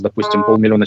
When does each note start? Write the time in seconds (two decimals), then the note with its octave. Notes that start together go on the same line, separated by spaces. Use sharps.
0.22 G#3